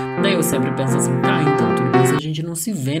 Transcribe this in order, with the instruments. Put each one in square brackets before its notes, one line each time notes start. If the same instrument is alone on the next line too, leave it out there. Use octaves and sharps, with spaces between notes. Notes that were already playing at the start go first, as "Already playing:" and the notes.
Already playing: [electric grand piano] C3 G4
F3 A#3
C3
F3 A#3
C3 G4
G4
F3 A#3
G4
C3 F#4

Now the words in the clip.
Daí eu sempre penso assim, tá, então, tudo bem se a gente não se vê